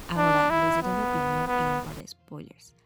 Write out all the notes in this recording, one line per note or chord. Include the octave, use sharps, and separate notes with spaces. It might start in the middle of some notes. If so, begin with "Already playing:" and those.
D4
E4
B3
B3